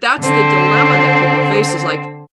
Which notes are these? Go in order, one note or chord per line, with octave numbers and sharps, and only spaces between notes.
D3 C4